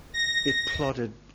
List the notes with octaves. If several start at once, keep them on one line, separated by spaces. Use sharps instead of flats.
A#6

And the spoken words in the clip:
it plotted